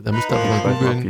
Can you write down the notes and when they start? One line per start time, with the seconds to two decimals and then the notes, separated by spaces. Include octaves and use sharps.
0.12 D#4 B4
0.29 F3 A#3
0.67 A5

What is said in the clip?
Da müsst ihr einfach Wir mal googeln.